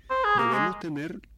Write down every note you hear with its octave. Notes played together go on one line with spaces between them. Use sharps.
C5
G#4
A#3
G#3